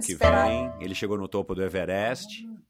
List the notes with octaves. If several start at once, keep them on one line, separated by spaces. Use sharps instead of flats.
E2 D5 E5 C6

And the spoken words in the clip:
que esperado. vem. Ele chegou no topo do Everest,